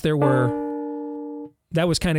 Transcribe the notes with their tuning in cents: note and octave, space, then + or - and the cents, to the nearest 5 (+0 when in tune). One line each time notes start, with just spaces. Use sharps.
D4 +0 A#4 +0 G#5 +45